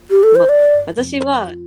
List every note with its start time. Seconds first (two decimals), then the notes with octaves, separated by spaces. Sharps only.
0.11 G4
0.23 A4
0.36 C5
0.49 D5